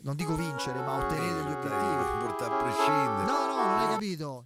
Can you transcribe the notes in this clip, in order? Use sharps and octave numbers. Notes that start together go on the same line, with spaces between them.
G#4
A4
C#4 A#4
B4
F#4
A4
C#4
G#4
F#4 G#4
C#4
F#4
G4
E4
C#4
C#4 A4
G4
E4
F#4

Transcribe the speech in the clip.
non dico vincere, ma ottenere degli obiettivi. li porta a prescindere. No, no, non hai Però- capito.